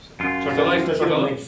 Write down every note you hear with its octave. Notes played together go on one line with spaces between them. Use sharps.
F#2 F4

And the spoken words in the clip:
sí. Sobre, todo en, sobre, todo,